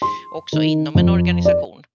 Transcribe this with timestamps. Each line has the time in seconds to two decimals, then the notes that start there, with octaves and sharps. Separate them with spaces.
0.02 C6
0.53 D#3
0.95 F2
1.45 D5